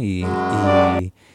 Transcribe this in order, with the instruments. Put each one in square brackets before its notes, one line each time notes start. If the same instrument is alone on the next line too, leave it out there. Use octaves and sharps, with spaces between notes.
[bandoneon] F#2 F#3 G#3
[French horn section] G2 F#4 D5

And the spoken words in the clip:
Y, y,